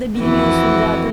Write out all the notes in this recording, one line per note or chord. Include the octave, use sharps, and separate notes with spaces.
F2 E3 F#4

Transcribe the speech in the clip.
de bilmiyorsun zaten